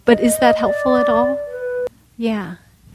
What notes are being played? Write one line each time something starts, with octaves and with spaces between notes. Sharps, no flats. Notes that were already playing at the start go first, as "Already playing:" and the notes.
D#5
D5
B4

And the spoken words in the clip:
but is that helpful at all? Yeah.